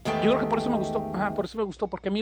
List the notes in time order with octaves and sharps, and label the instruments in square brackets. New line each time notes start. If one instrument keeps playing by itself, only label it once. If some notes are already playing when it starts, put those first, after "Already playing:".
[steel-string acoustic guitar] E2 D#3 G#3 A3 G4 G5